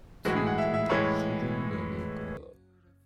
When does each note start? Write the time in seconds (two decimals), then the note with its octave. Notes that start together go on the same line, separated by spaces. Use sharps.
0.25 A2 E3 G#3 F#4
0.36 G#4
0.46 F#5
0.58 E5
0.74 E5
0.89 A2 E3 G#3 C#5